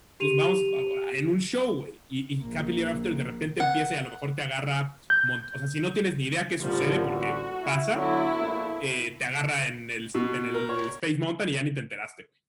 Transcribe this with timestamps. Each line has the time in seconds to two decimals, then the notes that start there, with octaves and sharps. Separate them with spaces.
0.20 G4 D#7 F7
2.42 A#1 A#3
3.60 F#5
5.10 G6
6.60 A1 D3 F3 G3 A#3
7.11 F#4
7.62 E4
7.94 D3 F#3 B3 E4
8.38 A#1 A#2 A3
10.14 B2
10.54 A#4
10.69 C#5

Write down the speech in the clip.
pues vamos, en un show, güey. Y, y Happily After de repente empieza y a lo mejor te agarra, o sea, si no tienes ni idea qué sucede porque pasa, eh, te agarra en el, en el Space Mountain y ya ni te enteraste,